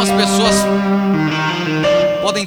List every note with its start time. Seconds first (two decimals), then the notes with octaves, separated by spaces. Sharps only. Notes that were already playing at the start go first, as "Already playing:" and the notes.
Already playing: G3 D#5
0.09 F5
0.45 D#5
1.13 D#3
1.27 D3
1.31 D#3
1.49 F3
1.66 D#3
1.83 F3 D5